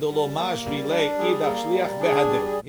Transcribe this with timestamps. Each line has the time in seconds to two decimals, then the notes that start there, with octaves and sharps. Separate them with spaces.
0.11 G3
0.38 A#3
0.65 G3
0.91 D4
1.18 G3 G#4
1.46 A#3
1.73 G3
2.00 D4 G#4
2.28 G3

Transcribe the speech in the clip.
דלא מש וילי אידך שליח בהדר. He